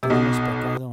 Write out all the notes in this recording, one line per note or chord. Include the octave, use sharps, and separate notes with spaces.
C3
B1 B2